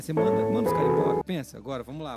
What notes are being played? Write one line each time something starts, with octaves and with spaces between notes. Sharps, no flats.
A2 A4 C#5
A2
B3
E2 G#4 B4
E2 F#4 A4
F#3 G#4